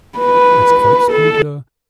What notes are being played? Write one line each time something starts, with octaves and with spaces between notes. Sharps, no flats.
B4
A4